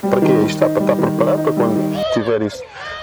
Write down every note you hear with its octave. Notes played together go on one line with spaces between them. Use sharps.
G3
D#3
D#3
D#4
G3
D#3
D#3
D#4
G3
D#3